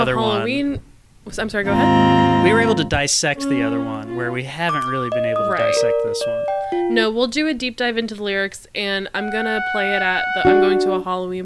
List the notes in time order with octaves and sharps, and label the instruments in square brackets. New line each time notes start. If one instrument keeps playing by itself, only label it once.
[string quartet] D#2 G#2 G#3 C4 F4 A#5
[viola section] C#4
F4
[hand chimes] D6
D#5
D#6
D5
A#4
D5
G5
F4
[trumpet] F#5
[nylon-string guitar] D4 F#4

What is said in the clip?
other one I'm sorry. Go ahead. we were able to dissect the other one where we haven't really been able to Right. dissect this one No, we'll do a deep dive into the lyrics, and I'm gonna play it at the. I'm going to a Halloween